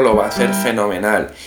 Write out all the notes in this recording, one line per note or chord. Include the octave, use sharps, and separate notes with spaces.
A#3 E4 A#4 E5 G5
G3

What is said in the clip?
lo va a hacer fenomenal.